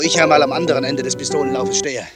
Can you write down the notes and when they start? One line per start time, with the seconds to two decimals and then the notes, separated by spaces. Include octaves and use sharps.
0.04 G3 B4
0.14 C5
0.19 G2
0.25 C5
0.35 B2 B4
0.51 G3
0.57 B4
0.67 B2 B4
0.82 G3
0.98 F#3
1.14 G2
1.30 G3 G4
1.45 F#2
1.62 G3